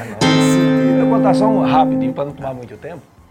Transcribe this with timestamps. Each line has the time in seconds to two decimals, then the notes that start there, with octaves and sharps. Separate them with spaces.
0.21 D#3 C4 A4